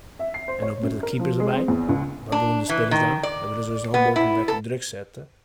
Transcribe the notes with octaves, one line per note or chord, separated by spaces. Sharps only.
E5
C7
C5
C#5
F#2
A#4
F3
G#3
C4
E2
C#2
D4
E3
D#3
D5
B3
E4
A4